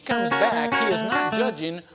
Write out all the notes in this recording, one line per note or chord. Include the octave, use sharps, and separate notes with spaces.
A#3
C#4 F#4 A#4 C#5
A#3
C#4 F#4 A#4 C#5
A3
D4 F#4
A3